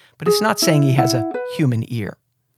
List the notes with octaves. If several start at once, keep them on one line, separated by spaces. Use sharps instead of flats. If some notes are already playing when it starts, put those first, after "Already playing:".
G#4
E4
E4 F#5
B4